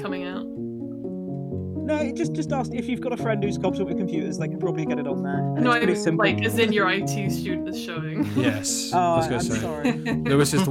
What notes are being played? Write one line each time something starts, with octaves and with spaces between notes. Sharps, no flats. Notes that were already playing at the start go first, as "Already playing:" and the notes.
Already playing: G#4
C#4
A#3
A#2
C#4
F#3
C#3
F#2
D#4
A#3
D#3
D#2
A#3
E3
C#3
E2
C#4
A#3
F#3
D#3
F#4
B3
F#3
C#3
D#4
G#3
E3
G#2
A#3
E3
C#3
E2
D#4
A#3
D#3
G#2
C#4
A#3
B2
C#2
D#2
A#3
D#3
D#2
C#3